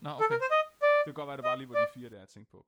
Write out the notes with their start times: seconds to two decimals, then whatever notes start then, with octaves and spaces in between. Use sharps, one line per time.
0.20 A4
0.30 A#4
0.41 C5
0.51 D#5
0.82 D5
1.44 D#5
1.74 D5